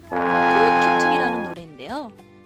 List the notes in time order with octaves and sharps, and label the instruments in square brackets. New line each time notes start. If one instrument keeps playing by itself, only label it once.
[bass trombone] F2 [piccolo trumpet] G#5